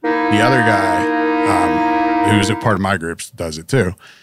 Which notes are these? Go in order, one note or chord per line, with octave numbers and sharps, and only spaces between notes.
A#3 D#4 E4